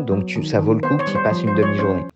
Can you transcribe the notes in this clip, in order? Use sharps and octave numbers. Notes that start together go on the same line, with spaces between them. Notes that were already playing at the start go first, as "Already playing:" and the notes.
Already playing: B3
F#3
D#3
D#3
B3 C5
C#5
G3
C5
F3
C5
F3
C#5
C#4 C5